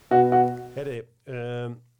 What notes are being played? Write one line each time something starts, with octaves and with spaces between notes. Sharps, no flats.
B2 F#4
F#4